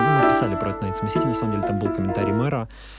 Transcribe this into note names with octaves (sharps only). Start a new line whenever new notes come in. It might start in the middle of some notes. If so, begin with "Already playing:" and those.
Already playing: E4 G4
D4
E4
A4
E4
F4
E4
F4 A#4
E4